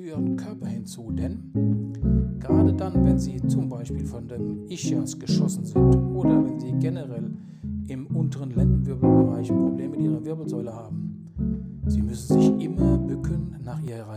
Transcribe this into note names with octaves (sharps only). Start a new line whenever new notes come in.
A2 F#3 C4 F#4
C#3 F#3 A3
E2 D#3 F#3 C4
A2 G#3 C#4 G#4
C2 C3 F#3 A3
F#2 E3 C4 D#4 F#4
C#2 C3 F#3 C4
C3 D#3 A3 C4
D#2 D#3 G#3 C#4 G#4
G#2 D#3 G#3 D#4 G#4
C3 E3 C4 D#4
D#3 F#3 A3
C2 C3 F#3 C4 F#4
D#3 A3 C4 D#4
C3 E3 C4
D#3 F#3 A3
E2 C#3 G#3
C3 E3 A3
C2 C3 F#3
A2 E3 C4 D#4 F#4
G#2 F#3 C4 E4
D#3 A3 D#4
D#3 G#3 D#4 F#4
G#2 E3 G#3
C#2 C#3 F#3 A3
D#2 C#3 G#3
D#3 G#3 C4 F#4
C2 C3 F#3 C#4 E4
C#2 C3 D#3 G#3
D#3